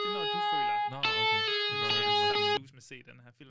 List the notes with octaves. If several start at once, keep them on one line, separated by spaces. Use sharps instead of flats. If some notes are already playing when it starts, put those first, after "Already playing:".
Already playing: G#4
A4
G#4
G#4
G#4